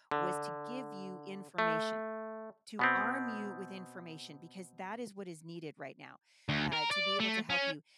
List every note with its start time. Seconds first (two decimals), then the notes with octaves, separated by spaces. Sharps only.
0.11 D3
1.58 A3
2.79 B2 B3 C4
6.49 D2
6.73 A#4
6.91 D5
7.20 A3
7.50 C#4